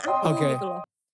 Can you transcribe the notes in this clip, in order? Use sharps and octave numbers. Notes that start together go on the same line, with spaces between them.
C#5 D#5 G5 C6 D#6